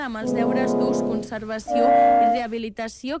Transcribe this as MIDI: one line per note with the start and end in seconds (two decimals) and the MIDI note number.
0.23 1.27 46
0.23 1.27 49
0.23 1.27 53
0.23 1.27 56
0.23 1.27 57
0.23 1.27 59
1.69 2.35 58
1.69 2.35 60
1.69 2.35 62
1.69 2.35 74
1.69 2.35 77